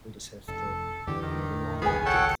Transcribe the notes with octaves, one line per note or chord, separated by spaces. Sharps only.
F1 A4
E2 D3 E3 G4
D#3
G#1 C#2 B3 G#4 G#5
A4 C#5 F#5 G5